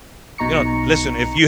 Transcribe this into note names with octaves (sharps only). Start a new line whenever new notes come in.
B1 B2 D#4 A#5 C#6 C#7